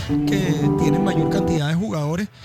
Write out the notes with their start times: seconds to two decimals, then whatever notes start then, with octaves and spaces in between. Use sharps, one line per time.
0.09 D3
0.26 E1
0.45 D3
0.62 G3
0.80 B3
0.98 E3
1.16 E3
1.33 B3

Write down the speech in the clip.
que tienen mayor cantidad de jugadores,